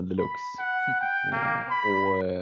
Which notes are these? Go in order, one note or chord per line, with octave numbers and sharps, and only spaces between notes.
B5
F#5
G5
A#3
B5